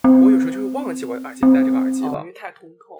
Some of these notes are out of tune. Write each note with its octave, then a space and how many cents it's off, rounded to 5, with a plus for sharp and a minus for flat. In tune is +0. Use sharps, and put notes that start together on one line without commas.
C4 -15
C4 +0